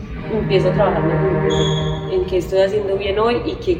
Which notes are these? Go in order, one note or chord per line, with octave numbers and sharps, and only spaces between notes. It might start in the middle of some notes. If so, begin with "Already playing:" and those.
D#3 G3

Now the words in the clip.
empiezo a trabajar más en mi presente, en qué estoy haciendo bien hoy y qué